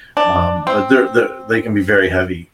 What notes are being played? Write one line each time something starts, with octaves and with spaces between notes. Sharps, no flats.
D4
C4